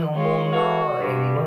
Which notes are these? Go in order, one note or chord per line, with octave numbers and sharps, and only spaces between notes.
G#3 F4 C#5
F#4 A4 C#5 F5
G2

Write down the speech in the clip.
en un mundo, eh, vivimos